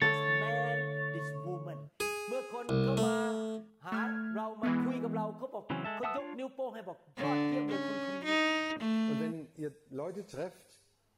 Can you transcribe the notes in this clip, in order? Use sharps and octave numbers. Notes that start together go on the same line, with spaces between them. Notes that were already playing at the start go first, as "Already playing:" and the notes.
D3 A3 A4 C#5 A6
G#4
C2
A3
A3 F6 G#6
E3 G#3 B3
C#3 E3 F#3 C4 C#4
G#3 A4 E5
E5 F#5 A5 D#6 E6
D4 F4 C#5
D3
C#4
D#4
A3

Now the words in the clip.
This man, this woman. เมื่อคนเข้ามาหาเรามาคุยกับเราเขาบอกเขายกนิ้วโป้งให้บอกยอดเยี่ยมเลยคนคนนี้ Und wenn ihr Leute trefft